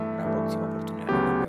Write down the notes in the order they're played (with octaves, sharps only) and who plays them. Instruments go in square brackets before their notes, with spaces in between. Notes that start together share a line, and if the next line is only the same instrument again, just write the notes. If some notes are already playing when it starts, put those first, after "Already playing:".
Already playing: [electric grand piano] G2 E3 A3 E5
G2 E3 A3
D2 C#3 F#3 B3 G4